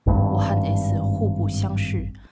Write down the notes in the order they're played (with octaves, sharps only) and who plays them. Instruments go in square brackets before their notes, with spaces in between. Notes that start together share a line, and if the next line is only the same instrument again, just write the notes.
[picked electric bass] G#1 G2